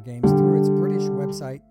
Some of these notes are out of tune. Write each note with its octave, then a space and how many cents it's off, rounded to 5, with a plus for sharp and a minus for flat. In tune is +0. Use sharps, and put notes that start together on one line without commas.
D3 +0 G3 +0